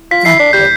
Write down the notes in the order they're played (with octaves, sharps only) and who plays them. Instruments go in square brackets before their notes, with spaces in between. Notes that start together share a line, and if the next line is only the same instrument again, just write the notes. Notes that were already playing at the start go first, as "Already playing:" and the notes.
[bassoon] F4 [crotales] B6
[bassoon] E4 [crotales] C7
[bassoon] D4 [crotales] B6
[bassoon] G3 [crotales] G6